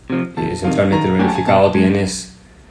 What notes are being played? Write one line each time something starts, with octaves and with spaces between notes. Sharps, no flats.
C3 F3
E2 A5
C3 D#3 F5
D#3 A#5
F#3 A3 D4 G4 G#5
A5
G#5
B2 A5
G#3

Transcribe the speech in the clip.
eh, centralmente planificado tienes